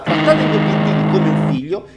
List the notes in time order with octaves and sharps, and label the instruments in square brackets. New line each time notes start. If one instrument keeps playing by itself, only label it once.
[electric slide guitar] D#3 G#3 A3 C4 D#4 E4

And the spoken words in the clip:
trattate gli obiettivi come un figlio